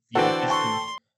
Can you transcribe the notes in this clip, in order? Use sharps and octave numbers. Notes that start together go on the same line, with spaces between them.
D3 E3 F#4 A4 C5 D5 G5
A5 C6 C#6